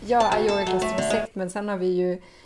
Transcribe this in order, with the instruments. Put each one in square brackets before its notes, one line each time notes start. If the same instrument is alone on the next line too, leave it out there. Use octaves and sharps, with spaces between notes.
[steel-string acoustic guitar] A5
D2
A4
F#3
A3
D3
G#3